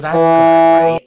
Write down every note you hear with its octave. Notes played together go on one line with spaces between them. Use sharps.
E3